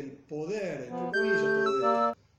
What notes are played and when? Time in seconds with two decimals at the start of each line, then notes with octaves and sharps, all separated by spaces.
0.89 F3 B3
1.13 A3 G4 G6
1.66 E6
1.82 A#3 D5